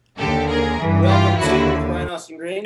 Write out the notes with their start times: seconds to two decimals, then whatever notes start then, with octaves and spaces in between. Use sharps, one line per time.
0.18 D#2 D3 G4 A4
0.48 G#4 A#4
0.78 G2 E3
1.07 F4 G4
1.37 D#2 D3 E4 F#4